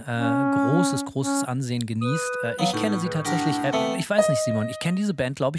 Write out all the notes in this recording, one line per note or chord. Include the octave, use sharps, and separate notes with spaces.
C#4
C#4
B4 D#6
F#3 B3 F5
A2 D#4 A4
G#4 B4
D4 G4 A#4 F#5
E3 A3 B3 C4 A4 E5 C#7
D#5